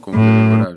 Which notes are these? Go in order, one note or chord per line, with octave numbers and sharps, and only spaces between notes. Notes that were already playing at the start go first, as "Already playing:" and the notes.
A2